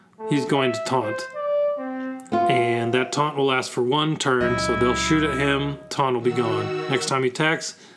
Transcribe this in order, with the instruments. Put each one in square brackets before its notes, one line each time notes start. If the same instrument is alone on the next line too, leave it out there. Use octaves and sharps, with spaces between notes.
[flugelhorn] A3
E5
C5
D5
C4
[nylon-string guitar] B3 F4
[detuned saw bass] C#2 [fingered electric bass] A#2 F#3 [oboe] E4 [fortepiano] D#5
[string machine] D#3 F#4 E6